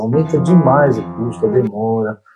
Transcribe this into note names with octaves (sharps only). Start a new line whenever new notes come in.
F2 F3
E3
F2 F3
E3
F2 F3
G#3
G3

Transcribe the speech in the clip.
Aumenta demais o custo, a demora,